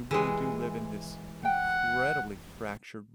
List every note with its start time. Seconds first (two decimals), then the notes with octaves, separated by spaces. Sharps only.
0.11 E3 G#3 G4 G#4 B4
1.45 F#5 G5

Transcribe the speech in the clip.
really do live in this incredibly fractured